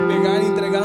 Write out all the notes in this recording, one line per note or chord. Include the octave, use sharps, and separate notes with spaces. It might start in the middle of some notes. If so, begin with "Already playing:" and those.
Already playing: F3 G3
G3